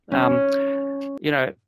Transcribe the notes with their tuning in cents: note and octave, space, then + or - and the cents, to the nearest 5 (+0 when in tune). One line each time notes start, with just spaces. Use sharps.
C#4 +0